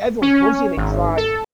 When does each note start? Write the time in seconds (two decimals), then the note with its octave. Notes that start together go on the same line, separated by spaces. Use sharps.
0.22 C#4
0.77 G#1
1.17 A4